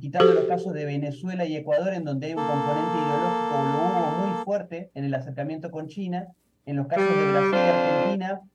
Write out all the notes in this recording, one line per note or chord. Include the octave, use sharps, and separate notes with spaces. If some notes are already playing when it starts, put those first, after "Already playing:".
F#4 G4 A4 C5
A#3 A4
G3
F2 D4 F4 C5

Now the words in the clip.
quitando los casos de Venezuela y Ecuador, en donde hay un componente ideológico, o lo hubo muy fuerte en el acercamiento con China, en los casos de Brasil y Argentina,